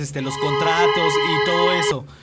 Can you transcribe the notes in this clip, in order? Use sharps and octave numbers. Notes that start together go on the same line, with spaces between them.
G#4 B5 C6